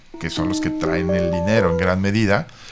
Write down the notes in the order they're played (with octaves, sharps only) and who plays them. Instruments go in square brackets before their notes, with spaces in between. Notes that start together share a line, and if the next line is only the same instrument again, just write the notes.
[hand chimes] E4
D#4
D#4
G4
D5
A5
B4